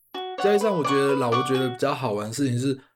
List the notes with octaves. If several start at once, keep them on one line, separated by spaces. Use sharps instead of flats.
F#4
C#5 F#5
B4
D5 F#5 C#6
B4
D5 F#5 C#6
F#4